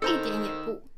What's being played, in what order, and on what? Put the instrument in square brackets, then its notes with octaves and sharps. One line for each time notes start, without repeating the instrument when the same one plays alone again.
[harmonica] D#3 D#5 E6 [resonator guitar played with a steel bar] A4 C5 A#5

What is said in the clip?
一点也不。